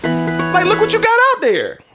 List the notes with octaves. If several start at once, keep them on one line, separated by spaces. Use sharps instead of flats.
E3 B3 B4
B4
C#5
C#5
B4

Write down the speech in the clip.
Like, look what you got out there.